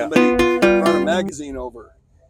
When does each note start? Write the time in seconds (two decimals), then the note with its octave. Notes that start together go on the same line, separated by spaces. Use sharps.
0.16 B3 F4
0.39 F4
0.62 G3 F4
0.86 F4